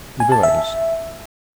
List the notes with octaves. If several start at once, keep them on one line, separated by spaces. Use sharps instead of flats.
G#5
A5
E5